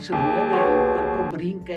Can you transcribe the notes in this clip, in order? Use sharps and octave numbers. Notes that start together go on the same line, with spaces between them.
D#2 G4 G#4
B3 C#4 F#4 G4 C5 C#5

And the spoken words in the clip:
se mueve, el cuerpo brinca,